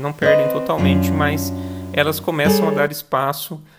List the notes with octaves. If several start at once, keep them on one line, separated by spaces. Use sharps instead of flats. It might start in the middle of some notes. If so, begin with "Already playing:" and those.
C4 B4 D#5
F#2 D4 F4
G3 G#4 A4 C#5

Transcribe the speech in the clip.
Não perdem totalmente, mas elas começam a dar espaço